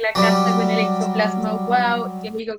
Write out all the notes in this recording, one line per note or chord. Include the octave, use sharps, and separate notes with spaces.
F#3 G3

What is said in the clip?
la casa con el ectoplasma, wow. Y yo le digo